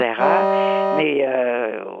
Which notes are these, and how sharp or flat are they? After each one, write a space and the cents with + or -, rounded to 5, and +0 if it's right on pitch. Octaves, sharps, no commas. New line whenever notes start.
G3 -15 D#5 +0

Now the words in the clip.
erreurs, mais euh,